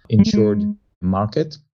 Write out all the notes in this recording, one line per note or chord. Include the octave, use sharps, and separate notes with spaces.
G3
A3
G#3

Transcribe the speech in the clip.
insured market